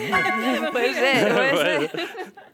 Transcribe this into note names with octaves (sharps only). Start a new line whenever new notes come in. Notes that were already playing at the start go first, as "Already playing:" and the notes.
F#5 C#6 F#6 G#6 C7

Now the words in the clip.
Puede ser, puede ser.